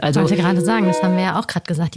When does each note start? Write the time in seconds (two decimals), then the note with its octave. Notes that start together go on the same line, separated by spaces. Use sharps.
0.20 F4 B4
0.79 D#4 B4